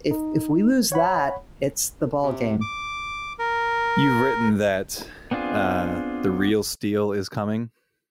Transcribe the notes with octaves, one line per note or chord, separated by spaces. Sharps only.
D#4
C#5 F#5 B5
C3
D6
A#4
B3 C4 D4 F4 G#4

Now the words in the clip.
If, if we lose that, it's the ball game. You've written that uh, the real steal is coming,